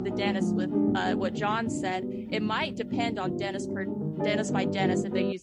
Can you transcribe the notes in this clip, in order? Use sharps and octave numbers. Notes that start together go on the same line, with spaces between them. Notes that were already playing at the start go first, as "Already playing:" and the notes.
Already playing: B1
B2 B3 D#4 B4
G#1
G#2 F3
D3
G#3 D4 G4
B1
B2 G#3 B3 D4
D2
C3 D#3
F1
F2 D3
B2
G3 B3
D2
D3 F3
C2
C3 G3
G1
F2 C3 G3 D4
D#2
D#3 G3 B3 F4
B2
G3 C4 G4
G2
D3 G#3 D4
D#3
G3 D4 G#4 D5
G1
G2 D#3 B3
G2
D#3 G3 B3 F4
G#2
G3 B3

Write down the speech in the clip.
the dentist with uh, what John said. It might depend on dentist per dentist by dentist if they use